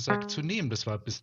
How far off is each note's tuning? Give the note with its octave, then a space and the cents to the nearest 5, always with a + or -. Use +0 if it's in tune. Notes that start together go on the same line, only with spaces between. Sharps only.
G#3 -25